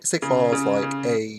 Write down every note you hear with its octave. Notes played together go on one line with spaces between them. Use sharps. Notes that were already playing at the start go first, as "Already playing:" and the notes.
C#3
C#3
C#3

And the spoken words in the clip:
Sigmar's like a